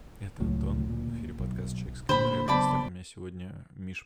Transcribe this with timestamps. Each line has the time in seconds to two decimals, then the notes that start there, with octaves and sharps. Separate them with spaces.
0.40 C#2 A2 F#3
0.86 D2 A#2
1.40 B1
2.09 A#2 D3 C5 B5
2.48 C#3 F#3 B3 D5 A5 B5